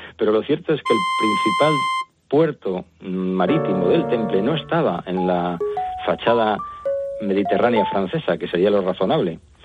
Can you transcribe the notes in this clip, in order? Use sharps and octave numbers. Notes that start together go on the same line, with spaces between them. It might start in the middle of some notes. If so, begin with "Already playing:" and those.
C6
D3 A#3 F#4 A4 C#5 D5 D6
G#5
G#4
F#5
B5
D6
C#5
F5
B4
A5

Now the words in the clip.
pero lo cierto es que el principal puerto marítimo del Temple no estaba en la fachada mediterránea francesa, que sería lo razonable,